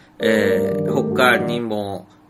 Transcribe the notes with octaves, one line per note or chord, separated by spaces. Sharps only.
A3 A#4 D5
G2
A#4 D5
G2
A#4 D5
D#3
A3 G4 A#4
G2
F#4 A4
G2 D#5
D5 F#5
D#3